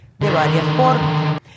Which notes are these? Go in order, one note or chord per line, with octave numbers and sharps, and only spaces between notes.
D3 D#3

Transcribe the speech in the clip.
de varias formas.